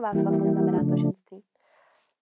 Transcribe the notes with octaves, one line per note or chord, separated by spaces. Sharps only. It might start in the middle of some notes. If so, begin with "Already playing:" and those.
E3 G3 A#3 E4 G4
C#3 F3 A3 D4